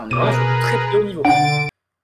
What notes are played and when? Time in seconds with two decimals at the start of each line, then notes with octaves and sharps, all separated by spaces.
0.11 B2 G#4 A#4 B4 D6 D#7
1.25 D3 D4 F#5 A6 D7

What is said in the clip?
On est vraiment sur du très très haut niveau.